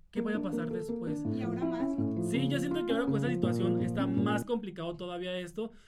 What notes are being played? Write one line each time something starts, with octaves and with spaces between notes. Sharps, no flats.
A#3
D4
A#3
A4
A#3
D4
A2
F3
E4
C#4
A2
F3
C#3
F3
F4
C#4
C#3
F3
A#2
F3
A#2
C#4
A#2